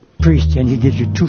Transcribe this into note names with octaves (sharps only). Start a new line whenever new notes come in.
D#2
A2
G2 A#2 D#3 A3